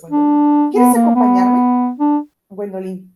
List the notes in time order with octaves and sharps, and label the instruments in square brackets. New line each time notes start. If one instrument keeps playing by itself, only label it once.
[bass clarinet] D4
B3
A#3
B3
D4